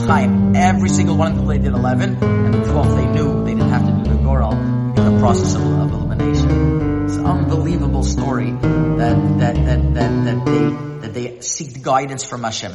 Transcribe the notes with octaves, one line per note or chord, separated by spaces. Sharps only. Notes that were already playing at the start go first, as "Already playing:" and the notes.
Already playing: A#2
G2 G3
G#1
F#2 D3
C2
B2
E1 G#2 G#3
A2 A3
D#2 D3
A2 A3
A1
G2 D3
C#2
B2
F#1 G#2 G#3
F#2 F#3
F#2 D3
D3
E1
D3
D2 C3
D#3
G1 D3
F2 C#3
C2
B2
A1 D#3
G2 D3
C#2
B2
D3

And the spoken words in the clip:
Chaim. Every single one until they did 11, and the 12th they knew they didn't have to do the Goral because of process of, of elimination. It's an unbelievable story that, that, that, that, that they, that they seek guidance from Hashem.